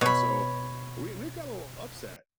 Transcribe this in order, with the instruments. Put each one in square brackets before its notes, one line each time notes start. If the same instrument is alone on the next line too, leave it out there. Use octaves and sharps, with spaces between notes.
[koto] B2 [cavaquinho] C#5 B5